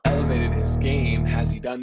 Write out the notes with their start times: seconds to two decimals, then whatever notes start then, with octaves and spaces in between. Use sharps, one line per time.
0.05 D#1 D#2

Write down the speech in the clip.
elevated his game. Has he done